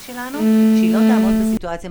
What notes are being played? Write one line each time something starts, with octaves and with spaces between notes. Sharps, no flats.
A3
A3